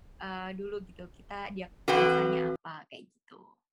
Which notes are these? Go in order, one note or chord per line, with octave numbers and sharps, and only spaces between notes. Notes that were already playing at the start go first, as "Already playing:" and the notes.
E3 C4 F#4 A4 B4 G5